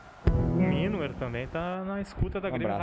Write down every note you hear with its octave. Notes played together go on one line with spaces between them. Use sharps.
E2 B2 E3
F#3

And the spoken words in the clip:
O Minuer também tá na escuta da Um Grêmio abraço.